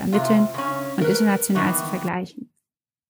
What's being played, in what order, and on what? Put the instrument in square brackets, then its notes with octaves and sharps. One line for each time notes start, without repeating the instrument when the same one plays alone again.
[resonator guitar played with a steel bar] C3 F4
C#3 C#4
A#4 B4
D#3 E3 B3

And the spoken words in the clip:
ermitteln und international zu vergleichen.